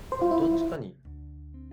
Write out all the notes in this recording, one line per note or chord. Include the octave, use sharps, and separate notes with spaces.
C5
F4
E4